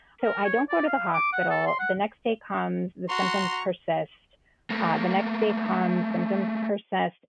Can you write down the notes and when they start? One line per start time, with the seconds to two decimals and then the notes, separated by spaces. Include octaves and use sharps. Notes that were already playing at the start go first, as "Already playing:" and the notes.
0.22 A#4
0.44 C#5
0.69 D5
0.87 F5
1.13 D6
1.33 F#5
1.50 A4
1.67 C6
1.80 F#5
3.09 F#4 A#5 C6 C#6
4.70 A3 A#3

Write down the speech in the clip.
So I don't go to the hospital. The next day comes, the symptoms persist. Uh, the next day comes, symptoms persist.